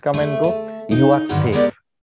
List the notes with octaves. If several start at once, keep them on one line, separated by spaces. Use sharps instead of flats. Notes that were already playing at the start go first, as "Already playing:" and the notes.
A3
A3
D#4
G2 D3 D#3 F#3 G3
G#3 B3 G4 A#4 C#5 D5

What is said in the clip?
come and go you are safe